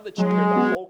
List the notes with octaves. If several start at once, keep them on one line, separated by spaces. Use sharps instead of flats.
F#3 G#3
B3 F#4